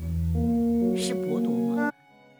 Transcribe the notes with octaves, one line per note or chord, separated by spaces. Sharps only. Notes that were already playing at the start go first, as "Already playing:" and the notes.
Already playing: E2
A#3
F#3
A#3
D4